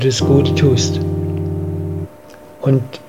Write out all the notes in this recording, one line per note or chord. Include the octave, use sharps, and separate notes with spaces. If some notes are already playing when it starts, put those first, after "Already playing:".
F#2 D3 E3 D#4 F4 G4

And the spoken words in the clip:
du das Gute tust. Und